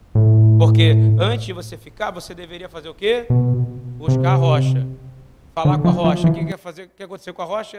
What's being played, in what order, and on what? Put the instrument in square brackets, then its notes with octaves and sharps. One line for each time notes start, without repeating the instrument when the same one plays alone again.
[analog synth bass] A2
B2
C3
D3
F3
F3
E3